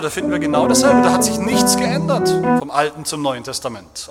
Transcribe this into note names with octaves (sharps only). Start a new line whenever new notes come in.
E2 D4
B2 C4
B3
C4
E2 B3
E2 A3
A3
G3 B3
E3
E3 F#4
B3